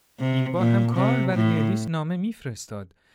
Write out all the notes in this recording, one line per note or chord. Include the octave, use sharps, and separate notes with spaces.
C3
A#2
C3
A2